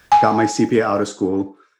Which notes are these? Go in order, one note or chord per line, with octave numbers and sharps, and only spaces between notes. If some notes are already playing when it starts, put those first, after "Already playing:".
G#5